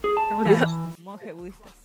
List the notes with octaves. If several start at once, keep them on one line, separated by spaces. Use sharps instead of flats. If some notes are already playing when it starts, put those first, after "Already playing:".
G#4
A5
E3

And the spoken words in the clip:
Claro, monje budista.